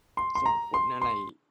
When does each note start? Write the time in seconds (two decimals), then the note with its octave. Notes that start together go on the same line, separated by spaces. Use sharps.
0.17 C6
0.35 C6
0.46 A#5
0.74 C6
1.02 C6